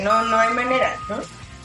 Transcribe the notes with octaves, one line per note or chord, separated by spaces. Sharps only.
D#6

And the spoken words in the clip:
no, no hay manera, ¿no?